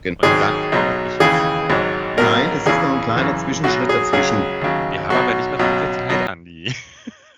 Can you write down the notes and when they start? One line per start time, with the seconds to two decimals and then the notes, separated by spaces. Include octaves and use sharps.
0.23 G#1 G#2 D#3 F#3 G#4
0.72 B1 B2 F#3
1.20 D#2 C#3 E3 G#4
1.70 G#1 G#2 F#3
2.17 C#2 B2 F#3 A#4
2.66 E2 C#3 E3 G#4
3.16 F#2 C#3 E3
3.64 B1 B2 F#3 F#4
3.89 G#4
4.13 C#2 C#3 F#3 G#4
4.61 D#2 C#3 F#3
5.10 B1 B2 F#3 F#4
5.59 C#2 B2 F#3
6.09 B2 F#3